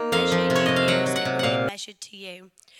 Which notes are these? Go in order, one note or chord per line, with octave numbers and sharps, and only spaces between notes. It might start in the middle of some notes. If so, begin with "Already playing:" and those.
Already playing: A#3 D#4
F2 F5
F3
C3
C#5
C3 D#5
F5
F#3 F#5
F#3
F#5
C3
A#2 F5 F#5